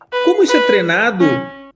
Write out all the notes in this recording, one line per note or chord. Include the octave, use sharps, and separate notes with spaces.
B4
B4
C#4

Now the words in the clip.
Como isso é treinado